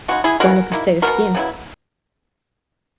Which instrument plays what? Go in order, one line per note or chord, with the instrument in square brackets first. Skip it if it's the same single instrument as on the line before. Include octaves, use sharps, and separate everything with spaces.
[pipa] C#3 G#3 D#4 F#4
E4 G#4
C#3 E3 G#3 C#4 F#4 A#4
D#3 A#3 E4
F#3 B3 F#4 A#4
B2
C#3 F#3 B3 E4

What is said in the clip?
con lo que ustedes tienen.